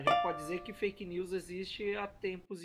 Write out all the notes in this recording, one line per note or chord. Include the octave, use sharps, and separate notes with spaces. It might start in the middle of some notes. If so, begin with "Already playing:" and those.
D5 F5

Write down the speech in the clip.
gente pode dizer que fake news existe há tempos